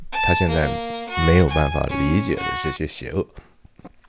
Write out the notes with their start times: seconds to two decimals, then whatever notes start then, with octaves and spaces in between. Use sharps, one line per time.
0.12 A5
0.48 A#3
1.08 F#4
1.50 G#5
1.89 C#4
2.36 F#4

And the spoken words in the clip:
他现在没有办法理解的这些邪恶。